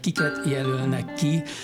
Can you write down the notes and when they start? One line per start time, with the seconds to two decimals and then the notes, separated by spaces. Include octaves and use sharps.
0.17 C#4 G4 D5 F6 G6
0.64 D6
0.81 F3 C4
1.08 D4